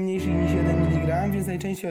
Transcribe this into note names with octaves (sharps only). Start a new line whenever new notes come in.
E2 D3 E5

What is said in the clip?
mniejszych niż 1 mg, więc najczęściej